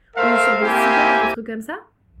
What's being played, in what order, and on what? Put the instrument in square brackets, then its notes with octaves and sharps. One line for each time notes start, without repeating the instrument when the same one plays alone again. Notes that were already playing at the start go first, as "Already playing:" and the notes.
[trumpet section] A3 A#4 C5 E5 F5
A#3 C4 E4 G4 G#5